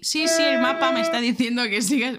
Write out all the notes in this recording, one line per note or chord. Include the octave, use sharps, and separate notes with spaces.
E4
E4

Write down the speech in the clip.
Sí, sí, el mapa me está diciendo que sigas.